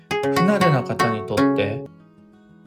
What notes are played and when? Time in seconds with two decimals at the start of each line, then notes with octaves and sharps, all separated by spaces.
0.11 G#4
0.23 C#3
0.36 F#4
0.61 F#3 F#4
0.99 A3 F#4
1.37 C#3 C#4